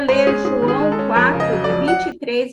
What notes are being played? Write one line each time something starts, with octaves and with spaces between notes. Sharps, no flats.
G#3 C5
C#4 G#4
G#2 G#4
D#3
G#4
G#3
A4
C#4
F2 A#4
C#3
D#5
F#3
D5
F2
F#5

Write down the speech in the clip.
ler João 4, de 23